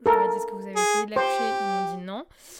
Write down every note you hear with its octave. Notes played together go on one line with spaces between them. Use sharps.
A4 A#4
G#4
G4 C5